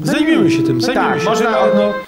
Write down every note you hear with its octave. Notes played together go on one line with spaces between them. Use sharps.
E4
A4
C5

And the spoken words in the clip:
No zajmiemy się tym, zajmiemy tak, się można, tym, ale no...